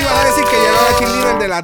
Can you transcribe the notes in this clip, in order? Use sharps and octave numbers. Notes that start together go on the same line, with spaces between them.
A2 B4 D5
G3
E3
B3
G3
D3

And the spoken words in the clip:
ibas a decir que ella era la cheerleader de las